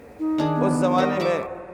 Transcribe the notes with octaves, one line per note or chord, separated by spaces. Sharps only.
D#4
D#3 D4 G#4
B3
G3 A#4 D#5
E5 C#6 D6